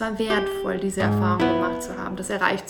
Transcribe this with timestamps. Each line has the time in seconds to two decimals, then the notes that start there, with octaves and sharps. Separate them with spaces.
0.30 G4
1.00 G#2
1.40 B3 E4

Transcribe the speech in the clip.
war wertvoll, diese Erfahrung gemacht zu haben, das erreicht